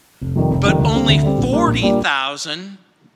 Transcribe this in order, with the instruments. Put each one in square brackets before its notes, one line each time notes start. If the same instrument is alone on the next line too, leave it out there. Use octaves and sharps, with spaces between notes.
[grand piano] F1
F2 C3 D#3 G3
F1
F2 C3 D#3 G3
D2
D3 G3 C4
D2
D3 G3 C4
A#1
A#2 G3 A#3 D4
A#1
A#2 G3 A#3 D4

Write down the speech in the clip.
But only 40,000